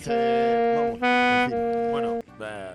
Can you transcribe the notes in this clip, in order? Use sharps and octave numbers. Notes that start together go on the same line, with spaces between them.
A#3
B3
A#3